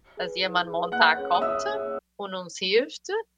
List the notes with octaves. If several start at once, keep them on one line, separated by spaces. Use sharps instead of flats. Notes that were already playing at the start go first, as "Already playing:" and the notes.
G#4 B4
E4
G#4 B4
A#3 F#5 F#6
C#4 G#4 C#5
D#6
A#3 E5 E6
C#4 G#4 C#5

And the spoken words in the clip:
dass jemand Montag kommt und uns hilft